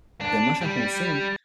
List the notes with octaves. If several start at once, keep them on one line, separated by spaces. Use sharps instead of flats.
D4
G3